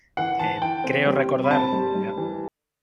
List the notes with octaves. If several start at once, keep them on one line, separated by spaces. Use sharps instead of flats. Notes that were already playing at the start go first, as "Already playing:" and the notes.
E3 F#5
E3 A5
E3 G5
C4
G3
C3
B5
C4 A5
G3
G3
E3